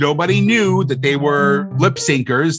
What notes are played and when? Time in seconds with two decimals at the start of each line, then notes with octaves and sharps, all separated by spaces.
0.08 A4
0.26 C3
0.47 F4
0.64 C3
1.07 E3
1.21 D#5
1.38 G3
1.71 C3
1.96 A#4